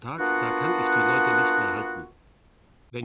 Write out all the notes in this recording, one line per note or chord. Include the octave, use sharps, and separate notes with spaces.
A#3 B3 D4 F4 F#4